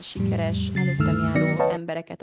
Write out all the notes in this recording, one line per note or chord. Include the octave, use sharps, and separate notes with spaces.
F2 A2 G3
C#3 F#3 A6 C7
D2 G2 D#3 A3 E6 F6
D#3 F#3 B3 D5 A#6 C#7
B4 C#5 D#5 F5 G5 A5